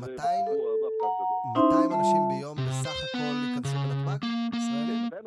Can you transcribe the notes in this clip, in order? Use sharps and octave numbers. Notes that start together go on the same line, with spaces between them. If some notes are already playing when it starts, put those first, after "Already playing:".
F5
A4
F#5 A#5
C#4 D#4 E4 C5 E5 C6
G3 F4 E5 A5
C3
C5
B3
C#3
A#3
A#3